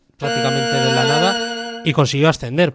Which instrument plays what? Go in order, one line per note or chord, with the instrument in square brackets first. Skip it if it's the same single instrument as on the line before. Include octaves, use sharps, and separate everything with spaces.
[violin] A#3 F#6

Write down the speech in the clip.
prácticamente de la nada y consiguió ascender.